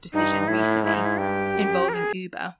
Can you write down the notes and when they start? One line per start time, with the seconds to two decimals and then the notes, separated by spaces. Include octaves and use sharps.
0.14 G2 D#4
0.48 A2 E4
0.83 G#2 E4
0.94 D#4
1.05 E4
1.18 G2 G4
1.54 F#2
1.89 A#4
1.94 G#4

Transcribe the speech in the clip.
decision recently involving Uber